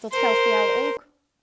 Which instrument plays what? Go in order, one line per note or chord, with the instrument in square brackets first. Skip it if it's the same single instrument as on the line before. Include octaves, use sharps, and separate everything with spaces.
[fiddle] A#4 C5